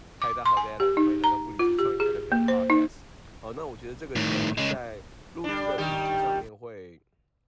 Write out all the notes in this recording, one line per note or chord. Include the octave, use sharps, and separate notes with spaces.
D6
C6
G#5
G4
D#4
A#5
F4
G4
G#4
A#3
C5
D#4
A2 D#3
C#3 G#3
G3 D4
D#3 G3 G4